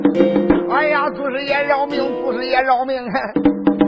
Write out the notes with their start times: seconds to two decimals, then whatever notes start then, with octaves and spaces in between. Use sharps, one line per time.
0.15 F3 A#4 G5 A#5
1.48 A#3 E4
1.90 A#3 B3 D#4 F4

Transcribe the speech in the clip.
哎呀，祖师爷饶命！祖师爷饶命！